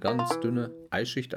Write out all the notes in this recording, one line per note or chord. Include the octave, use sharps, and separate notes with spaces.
A#3
F4
E3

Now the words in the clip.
ganz dünne Eisschicht